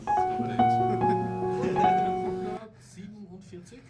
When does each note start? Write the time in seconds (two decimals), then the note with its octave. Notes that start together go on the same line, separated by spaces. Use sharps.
0.07 G#5
0.17 F#4 F#5
0.39 A#2
0.59 A#2 F#5
0.80 F#4
1.01 F#3 G#5
1.22 F#3
1.42 F#4
1.63 F#3
1.76 G#5
1.84 F#3 F#5
2.05 F#4
2.26 F#4